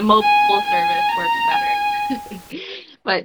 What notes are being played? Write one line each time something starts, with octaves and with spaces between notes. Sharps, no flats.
G#5
G#5
A#5
G#5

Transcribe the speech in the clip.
mobile service works better. but